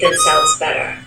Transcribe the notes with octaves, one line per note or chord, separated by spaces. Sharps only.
C#6
G#6
D#6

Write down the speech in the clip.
themselves better.